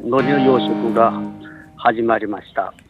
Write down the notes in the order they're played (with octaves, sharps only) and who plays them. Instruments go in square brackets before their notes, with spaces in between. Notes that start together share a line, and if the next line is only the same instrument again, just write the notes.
[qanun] D#3 [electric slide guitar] G#3 D#4 G#4 D5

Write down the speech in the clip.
ー、海苔の養殖が始まりました。